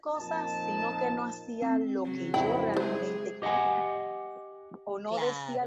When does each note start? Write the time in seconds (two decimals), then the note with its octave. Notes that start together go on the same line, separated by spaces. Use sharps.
0.17 F2 A#2 D#4 A5
1.62 C4
2.04 C#3 F#3
2.34 F2 E4 G5 B5
2.77 G#3 G4 G#4 C5
3.42 G4 D#5 F5 F#5 G#5